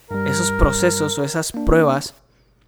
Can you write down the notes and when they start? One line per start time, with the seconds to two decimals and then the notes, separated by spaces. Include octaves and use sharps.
0.11 G2 G3 A#4
1.54 A#3 D4